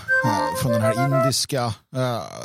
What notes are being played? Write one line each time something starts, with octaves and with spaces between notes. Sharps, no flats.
C5 G6
D4 A#5
C5
C5
C5 D5
C5 E5
F4 F5
F4 E5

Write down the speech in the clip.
eh, från den här indiska, eh,